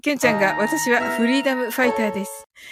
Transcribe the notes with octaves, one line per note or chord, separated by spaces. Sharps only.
D#2 D#5 A#5
B3 E5 F6
A4 C#5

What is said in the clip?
きゅんちゃんが、私はフリーダムファイターです。